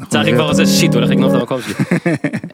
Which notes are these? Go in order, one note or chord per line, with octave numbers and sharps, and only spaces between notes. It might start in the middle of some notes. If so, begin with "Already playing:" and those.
D#3 C5
G3 C#4 C#5
D#3
G3 C#4
C#5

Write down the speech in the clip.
צחי כבר. עושה שיט, הוא הולך לגנוב את המקום שלי.